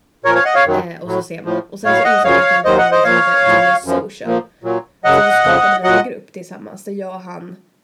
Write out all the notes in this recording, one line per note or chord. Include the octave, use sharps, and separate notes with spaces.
A#2 F3 A#4 C#5
C#5 F5
D#5 F#5
C#5 F5
F#2 D#3 F#3
A2 F#3
A2 F3
A2 F#3 C#5 F5
D#5 F#5
F#2 C#3 F3 C#5 F5
D#2 D#3 F#3 C5 D#5
D#5 F#5
C5 D#5
A#2 F3 C#5 F5
A2 F3
F#2 F3
A#2 F3
A#2 F#3
F#2 C#3 F#3 D#5 F#5
F2 C#3 F3
A#2 F#3 D#5 F#5